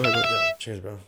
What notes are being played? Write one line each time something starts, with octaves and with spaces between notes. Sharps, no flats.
E5
F5
E5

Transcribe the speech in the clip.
ahead, go ahead. Yo, cheers, bro.